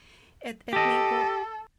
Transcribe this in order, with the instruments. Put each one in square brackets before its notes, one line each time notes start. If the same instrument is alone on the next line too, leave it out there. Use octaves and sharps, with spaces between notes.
[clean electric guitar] G4 D#5 [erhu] A4